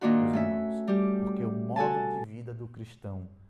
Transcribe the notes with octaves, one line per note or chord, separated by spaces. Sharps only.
A#2 D#3 A#3 D4 F4 F#4
A3 C#4 E5
G3 G4
F#4 A4 G#5 A5